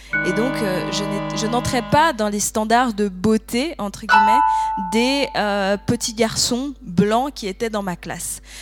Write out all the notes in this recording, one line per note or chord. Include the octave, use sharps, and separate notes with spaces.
D#3 G#3 D5 B5 F#6 C#7
A5 B5 E6 F#6